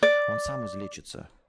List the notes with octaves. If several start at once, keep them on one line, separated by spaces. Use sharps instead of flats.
D5